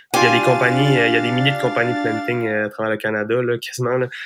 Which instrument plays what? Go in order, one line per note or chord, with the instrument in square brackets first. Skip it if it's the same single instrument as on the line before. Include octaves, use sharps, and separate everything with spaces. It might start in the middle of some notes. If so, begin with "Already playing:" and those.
[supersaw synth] D4 A6 [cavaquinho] F4 G4 [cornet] F5 [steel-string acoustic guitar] G#5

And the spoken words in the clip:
Puis il y a des compagnies, euh, il y a des milliers de compagnies de planting euh, à travers le Canada, quasiment.